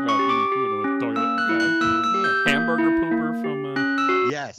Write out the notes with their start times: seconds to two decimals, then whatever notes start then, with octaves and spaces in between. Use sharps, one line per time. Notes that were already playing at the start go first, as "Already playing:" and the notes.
Already playing: C#4
0.09 C#6
0.19 G4
0.29 D6
0.52 G4
0.84 C#4
1.16 A#3 E6
1.38 F#6
1.49 E4
1.60 F#6
1.81 A#3 E6
2.04 E6
2.14 G4
2.24 G6
2.46 A#3
2.78 E4
3.11 A#3
3.44 G4
3.76 C#4 F#6
3.98 E6
4.09 F#4